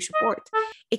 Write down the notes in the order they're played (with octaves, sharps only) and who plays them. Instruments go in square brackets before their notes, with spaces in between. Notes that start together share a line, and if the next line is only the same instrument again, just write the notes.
[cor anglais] D#5
A4